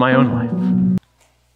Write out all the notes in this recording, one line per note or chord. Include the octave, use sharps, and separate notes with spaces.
B3
A#2
F#3
C2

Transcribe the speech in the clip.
my own life?